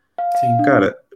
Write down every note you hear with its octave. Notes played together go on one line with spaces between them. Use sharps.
F5
F5
D4